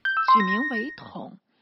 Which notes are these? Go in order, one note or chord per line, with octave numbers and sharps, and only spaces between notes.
G6
E6
C6
A#6